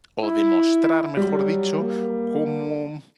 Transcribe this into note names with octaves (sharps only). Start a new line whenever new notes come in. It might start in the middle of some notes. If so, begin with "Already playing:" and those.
E4
F#3 G3
A#3